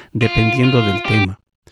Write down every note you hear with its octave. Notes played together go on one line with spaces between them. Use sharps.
F4
F4
G4